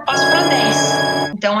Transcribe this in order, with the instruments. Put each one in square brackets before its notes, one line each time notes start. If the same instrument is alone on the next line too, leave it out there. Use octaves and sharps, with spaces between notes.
[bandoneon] F#2 B2 E3 [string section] D3 G#6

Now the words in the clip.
eu passo para dez. Então